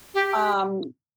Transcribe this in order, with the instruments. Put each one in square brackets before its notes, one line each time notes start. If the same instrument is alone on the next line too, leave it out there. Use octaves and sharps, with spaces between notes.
[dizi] G4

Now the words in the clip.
Um,